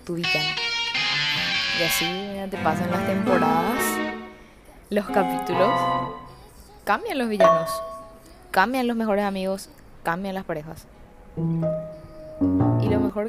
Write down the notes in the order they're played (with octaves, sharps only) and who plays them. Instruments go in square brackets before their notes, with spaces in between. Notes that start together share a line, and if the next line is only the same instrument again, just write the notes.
[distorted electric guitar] F#4
A#4
C4 G#4
D3 D4
F2
C#5 G5
[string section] G2 A#2 E3 [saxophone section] F3 [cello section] B3
[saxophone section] G3 [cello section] A3
[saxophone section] F3 G4 A4 [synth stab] B3 G#5
[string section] A3 A#4 [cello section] D#4 F#4
[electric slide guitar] C4 [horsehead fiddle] G#4 F#5
[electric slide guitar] C3 B3 A4 [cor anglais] F3 [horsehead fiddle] B5
[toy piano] E5 C#6
[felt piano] E3
D#5
F#2
A#1
F2